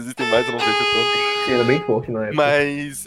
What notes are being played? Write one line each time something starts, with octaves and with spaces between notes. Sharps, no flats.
A4
G#4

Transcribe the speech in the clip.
existem mais, eu não vejo tanto. Sim, era bem forte na época. Mas